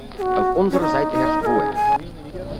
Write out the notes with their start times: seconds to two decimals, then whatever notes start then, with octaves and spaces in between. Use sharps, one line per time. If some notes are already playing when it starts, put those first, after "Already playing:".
0.18 G#4
0.21 F#4
0.71 C#4
0.80 D#4
1.12 D#4
1.42 A#4
1.46 G#4
1.74 G#5